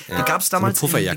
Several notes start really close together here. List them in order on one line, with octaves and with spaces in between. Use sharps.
B4 C4 D#5